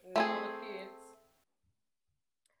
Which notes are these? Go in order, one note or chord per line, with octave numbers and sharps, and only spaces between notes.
A3 C4 G#4